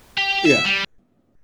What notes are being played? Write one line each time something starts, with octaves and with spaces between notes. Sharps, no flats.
G4
E5
G3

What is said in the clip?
Yeah,